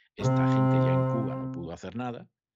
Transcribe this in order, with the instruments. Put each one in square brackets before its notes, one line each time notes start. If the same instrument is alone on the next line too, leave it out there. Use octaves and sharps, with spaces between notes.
[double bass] C3 C4